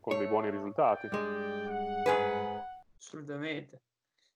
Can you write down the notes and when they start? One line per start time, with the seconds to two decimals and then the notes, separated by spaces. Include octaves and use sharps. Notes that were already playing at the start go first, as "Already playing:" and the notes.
0.11 A3 C#5
0.79 D5 G5
1.12 G2 G#3
1.68 F#5
2.06 G#2 G#4 B4